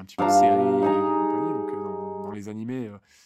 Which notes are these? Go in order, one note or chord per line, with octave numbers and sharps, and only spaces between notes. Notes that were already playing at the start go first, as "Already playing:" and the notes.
G2 F5 A5 A#5
D#4 G#4 A#5